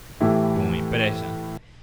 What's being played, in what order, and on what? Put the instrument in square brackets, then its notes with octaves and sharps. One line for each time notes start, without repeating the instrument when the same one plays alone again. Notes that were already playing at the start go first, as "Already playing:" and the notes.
[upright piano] A2 E3 A3 E4 G4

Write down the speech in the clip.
como empresa.